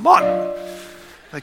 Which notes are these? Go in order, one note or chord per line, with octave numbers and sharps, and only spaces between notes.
F#3 D4 F4 D5 D#5 F5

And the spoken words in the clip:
man. My